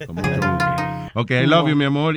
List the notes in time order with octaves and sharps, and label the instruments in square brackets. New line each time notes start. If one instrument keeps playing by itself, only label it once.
[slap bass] F2 C#3 F3 [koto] G#4
[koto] F4
F4
D#4